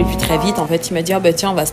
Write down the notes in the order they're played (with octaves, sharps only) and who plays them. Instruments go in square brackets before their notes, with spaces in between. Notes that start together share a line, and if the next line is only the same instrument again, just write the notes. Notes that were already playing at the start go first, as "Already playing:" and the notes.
Already playing: [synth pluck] A#1 G#2 E3 G#3 B3 [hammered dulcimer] F#3
[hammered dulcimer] A3
A#3